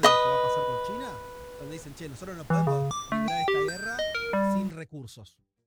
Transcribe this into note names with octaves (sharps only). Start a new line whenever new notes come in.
B4 D#5 D#6
E3
C#3
D6
A3
G5
G4
G6
D#5
A#4
G3